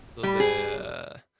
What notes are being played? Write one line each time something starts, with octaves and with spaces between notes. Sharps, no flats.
G3
G#4